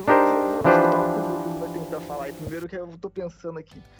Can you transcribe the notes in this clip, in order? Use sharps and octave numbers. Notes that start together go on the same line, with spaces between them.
D4 D#4 G4 A#4 C5
E3 F3 D4 G4 B4 C5